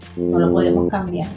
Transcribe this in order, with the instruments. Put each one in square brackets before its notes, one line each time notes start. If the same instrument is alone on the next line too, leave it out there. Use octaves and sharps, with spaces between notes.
[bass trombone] F2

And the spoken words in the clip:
No lo podemos cambiar.